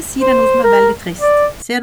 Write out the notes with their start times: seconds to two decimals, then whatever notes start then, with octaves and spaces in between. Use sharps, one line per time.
0.21 C5
0.64 A#4
1.20 D5